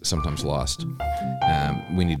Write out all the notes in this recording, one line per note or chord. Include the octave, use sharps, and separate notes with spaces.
C2 D6
B2 B3 F4
C2
C3 E3
D2 F5
C3 G3
C3 G5
E3 A3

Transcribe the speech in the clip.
sometimes lost. Um, we need